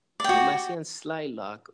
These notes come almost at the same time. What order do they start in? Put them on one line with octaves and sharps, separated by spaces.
D5 G5 F#4